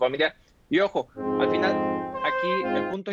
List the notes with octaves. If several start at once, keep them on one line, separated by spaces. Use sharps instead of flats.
F2 G#2 G#3 C4
C5
G#2 C4 F4